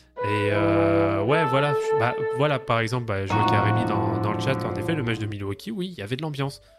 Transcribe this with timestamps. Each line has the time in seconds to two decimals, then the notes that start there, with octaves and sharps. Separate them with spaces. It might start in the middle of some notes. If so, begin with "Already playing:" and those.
0.17 B4
0.51 E3
1.30 A4
1.81 A4
3.30 E1 F2 A2 D3 F3 D#4 F#4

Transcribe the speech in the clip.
Et euh, ouais, voilà, bah, voilà, par exemple, bah, je vois qu'il y a Rémi dans, dans le chat. En effet, le match de Milwaukee, oui, il y avait de l'ambiance.